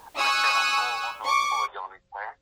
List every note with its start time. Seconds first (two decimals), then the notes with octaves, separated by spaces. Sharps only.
0.18 G#5 C#6 D#6 E6 F#6
1.24 C#6 D6